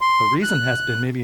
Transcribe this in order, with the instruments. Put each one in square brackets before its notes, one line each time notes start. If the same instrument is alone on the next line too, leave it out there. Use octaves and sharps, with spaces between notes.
[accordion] C6
F#6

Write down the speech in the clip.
The reason has been, maybe